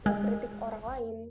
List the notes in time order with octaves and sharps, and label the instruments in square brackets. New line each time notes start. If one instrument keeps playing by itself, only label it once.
[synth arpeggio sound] G#3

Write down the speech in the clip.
ngekritik orang lain,